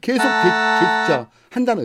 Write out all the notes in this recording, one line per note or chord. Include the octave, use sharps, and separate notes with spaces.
A3 F#5 A5 A#5 E6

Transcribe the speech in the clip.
계속 대- 재투자한다는